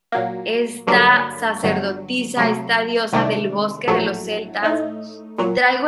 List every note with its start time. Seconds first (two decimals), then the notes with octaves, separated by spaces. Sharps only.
0.12 A#2 F#3 A#3
0.87 G2 D3 F#3 A#3
1.63 G1 G2 F#3
2.37 C3 F#3 A3
3.13 C2 C3 D#3 A3 D4
3.87 A#1 A2 F#3 A3
4.62 A2 A3 D#4
5.38 A#2 F#3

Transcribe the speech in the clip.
esta sacerdotisa, esta diosa del bosque de los celtas y traigo